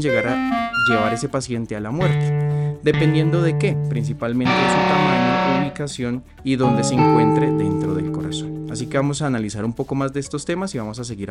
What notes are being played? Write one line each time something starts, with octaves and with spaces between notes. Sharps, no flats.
C5
C4
A#3
F6
A#3
D3
D3
F#3 D5
C#2 C#4 G#4
D#3 G4 A4